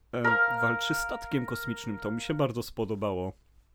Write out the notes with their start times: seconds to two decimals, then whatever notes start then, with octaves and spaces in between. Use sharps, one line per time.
0.24 A#4 F5